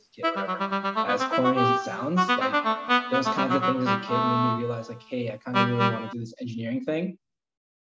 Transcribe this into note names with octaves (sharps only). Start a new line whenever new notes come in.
E4
G3
F#3
G3
G3
G3
A3
B3
C4
E4
F#4
G4
F#4
B3
C4
D4
A3
B3
B3
A3
G3
F#3
F#3
G3
A3
G3
G3